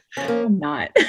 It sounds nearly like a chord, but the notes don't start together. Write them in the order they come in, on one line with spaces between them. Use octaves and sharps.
C#4 F3 A3 A#3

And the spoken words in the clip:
I'm not.